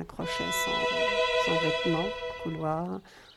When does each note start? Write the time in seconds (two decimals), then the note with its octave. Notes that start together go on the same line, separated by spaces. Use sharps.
0.22 B4 E5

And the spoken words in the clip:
accrochait son, son vêtement, couloir.